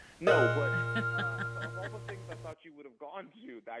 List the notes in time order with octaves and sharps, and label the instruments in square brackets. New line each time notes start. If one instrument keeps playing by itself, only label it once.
[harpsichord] A#2 [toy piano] G#4 A#4 [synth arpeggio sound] D#5 F#6 [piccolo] F6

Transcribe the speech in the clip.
No, but uh, of all the things I thought you would have gone to, I